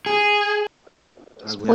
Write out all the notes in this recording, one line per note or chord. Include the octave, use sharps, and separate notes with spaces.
G#4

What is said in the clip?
lagunya